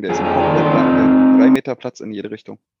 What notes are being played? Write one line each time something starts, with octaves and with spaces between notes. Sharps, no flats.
F2 F4 G#4
A#3 D#4 G4
D#3 D4 F4
F2 D4 F4
D4
F2 C4 D#4